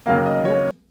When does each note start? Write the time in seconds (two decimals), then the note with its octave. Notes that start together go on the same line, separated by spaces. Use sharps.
0.06 D#2 C#3 F#3 A#3 F5
0.26 D#5
0.45 C#5